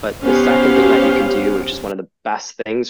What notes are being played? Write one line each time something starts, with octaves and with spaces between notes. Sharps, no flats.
B3 C#4 G4 C5 F5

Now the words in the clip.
But the second thing that you can do, which is one of the best things